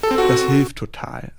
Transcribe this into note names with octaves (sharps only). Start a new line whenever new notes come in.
A4
C4
F#4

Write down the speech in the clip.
das hilft total.